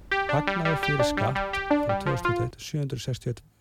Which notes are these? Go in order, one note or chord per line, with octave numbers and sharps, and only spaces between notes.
G4
D4
G3
G3
G4
D4
G3
G3
G4
D4
G3
F3
F4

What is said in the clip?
Hagnaður fyrir skatt árið 2021, 761